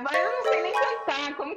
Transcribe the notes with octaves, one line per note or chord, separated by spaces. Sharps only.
C5 D#5 F5 C#6 A6 B6
A4 C#5 D#5 G5 E6
G#5 B5 C#6 G6 A#6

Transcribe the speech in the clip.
mas eu não sei nem cantar, como